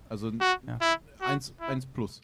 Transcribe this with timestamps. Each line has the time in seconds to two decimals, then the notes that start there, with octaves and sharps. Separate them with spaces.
0.41 F#4
0.81 E4
1.22 F#4
1.61 E4